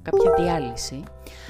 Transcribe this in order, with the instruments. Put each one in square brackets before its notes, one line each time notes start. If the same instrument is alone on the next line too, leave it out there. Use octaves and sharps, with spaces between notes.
[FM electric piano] G4
A#4
E5
G5